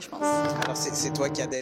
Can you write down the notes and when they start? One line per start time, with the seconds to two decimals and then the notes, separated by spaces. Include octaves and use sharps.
0.20 G3 D4
0.32 D#3
0.44 D3
0.55 D#3
0.89 D3
1.00 D#3
1.11 D3
1.23 D#3